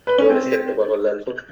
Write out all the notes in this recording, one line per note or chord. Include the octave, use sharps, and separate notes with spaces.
B4
C#4
C4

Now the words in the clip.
Voi resterete Eh. qua con l'elfo?